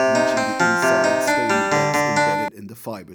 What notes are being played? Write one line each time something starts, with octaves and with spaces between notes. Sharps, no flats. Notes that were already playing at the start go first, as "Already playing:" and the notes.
Already playing: C3
D#4
C4
F3
C3
D#4
D4
G3
D3
D3
D4